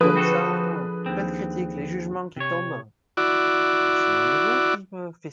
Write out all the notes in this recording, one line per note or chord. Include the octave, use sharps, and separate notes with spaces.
D3 F3 A#3 G#4 B4 D#6
C4 F#4 A4
D#2 C4
C3 C#5
E4 F#4 D5